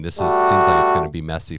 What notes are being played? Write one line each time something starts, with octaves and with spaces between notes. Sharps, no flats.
G3 A3 F#4